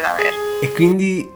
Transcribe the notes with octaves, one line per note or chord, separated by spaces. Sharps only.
G#4